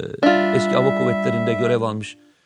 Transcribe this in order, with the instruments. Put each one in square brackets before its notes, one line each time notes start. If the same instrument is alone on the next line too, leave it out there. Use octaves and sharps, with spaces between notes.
[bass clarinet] G3 [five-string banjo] D4 F4 [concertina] E5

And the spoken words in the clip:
eski hava kuvvetlerinde görev almış